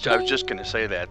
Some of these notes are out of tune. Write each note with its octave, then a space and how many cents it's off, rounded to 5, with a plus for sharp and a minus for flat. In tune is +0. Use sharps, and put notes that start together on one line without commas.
F#4 +0 F#5 +0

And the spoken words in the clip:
was just going to say that.